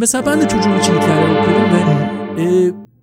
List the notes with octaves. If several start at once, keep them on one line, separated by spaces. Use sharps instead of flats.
G#2 G3 D4 F4 A4